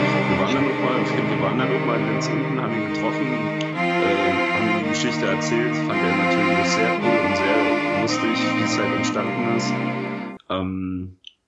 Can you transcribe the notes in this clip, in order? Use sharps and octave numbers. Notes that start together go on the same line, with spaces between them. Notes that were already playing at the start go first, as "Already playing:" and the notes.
Already playing: C3 D#3 G3 D4
C3 D#3 G#3 D4
C3 D#3 G3
D#3 G#3 D#4
F3 C4 F4
D#3 A#3 D#4
F3 C4 F4
D#3 G#3 D4 F4
A#2 F3 C4 D#4
C3 G3 A#3 D4 F4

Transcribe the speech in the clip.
wir waren dann noch mal, wir waren dann noch mal in Linz unten, haben ihn getroffen, äh, haben ihm die Geschichte erzählt, fand er natürlich auch sehr cool und sehr lustig, wie es halt entstanden ist. Ähm,